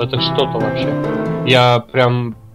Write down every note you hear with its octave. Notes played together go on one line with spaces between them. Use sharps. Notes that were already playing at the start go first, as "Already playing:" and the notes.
Already playing: C3
E3
C3 C4
D3
D#3 A3
E3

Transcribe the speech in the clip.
Это что-то вообще. Я прям...